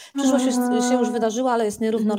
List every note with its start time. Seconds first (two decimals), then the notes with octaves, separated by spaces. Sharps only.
0.15 C#4
0.24 C4
0.33 B3
0.41 C4
0.48 A#3
0.52 B3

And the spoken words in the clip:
przyszłość się już wydarzyła, ale jest nierówno mhm.